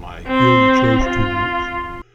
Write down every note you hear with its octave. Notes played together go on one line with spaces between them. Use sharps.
C4
F4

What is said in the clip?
like, yeah, you charge too much,